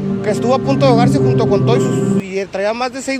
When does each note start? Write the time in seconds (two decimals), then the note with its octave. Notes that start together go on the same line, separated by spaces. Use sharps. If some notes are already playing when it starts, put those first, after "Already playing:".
Already playing: D3 G3 C4
0.09 A#2
0.36 C4
0.63 G#2 C#3
0.85 C#3
0.91 G3
1.05 C3
1.19 G#2
1.26 B2
1.46 C3 E3
1.75 G#2
2.02 G3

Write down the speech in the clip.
que estuvo a punto de ahogarse junto con todos sus y traía más de seis